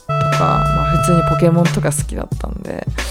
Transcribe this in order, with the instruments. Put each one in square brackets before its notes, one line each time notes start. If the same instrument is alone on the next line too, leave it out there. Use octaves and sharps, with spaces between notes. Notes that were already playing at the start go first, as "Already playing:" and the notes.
[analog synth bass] D3 [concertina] E5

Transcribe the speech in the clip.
とか、まあ、普通にポケモンとか好きだったんで、